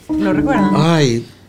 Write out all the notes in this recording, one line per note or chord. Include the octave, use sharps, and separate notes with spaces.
D#4
D3
G3 B5